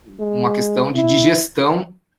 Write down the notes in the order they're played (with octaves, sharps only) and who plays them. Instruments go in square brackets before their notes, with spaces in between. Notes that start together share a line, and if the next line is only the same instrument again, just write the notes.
[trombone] G#3
E4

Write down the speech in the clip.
uma questão de digestão